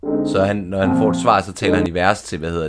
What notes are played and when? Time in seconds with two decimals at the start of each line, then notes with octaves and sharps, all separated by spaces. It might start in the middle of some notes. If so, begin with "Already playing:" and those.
0.03 D3 G#3 C4 D#4
0.82 C2 A#2 F3 C4
1.62 D3 G#3 D#4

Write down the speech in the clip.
så han, når han får et svar, så taler han i vers til, hvad hedder